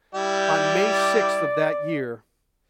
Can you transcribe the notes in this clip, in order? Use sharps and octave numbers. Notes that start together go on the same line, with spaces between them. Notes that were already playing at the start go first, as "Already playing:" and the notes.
G3 E4 G4 D5